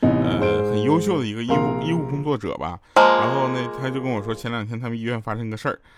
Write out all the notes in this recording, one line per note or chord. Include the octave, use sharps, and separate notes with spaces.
A1 C3 B3 D#4
G#2 G#3 C5 D7
A#1 C3 A#4 F5 C6
F3 G#3 A#3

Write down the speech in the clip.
呃很优秀的一个医务医务工作者吧。然后呢，他就跟我说，前两天他们医院发生个事儿